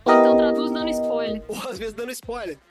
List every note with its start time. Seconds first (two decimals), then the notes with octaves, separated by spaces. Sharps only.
0.06 B3 E4 G4 A#4 D#5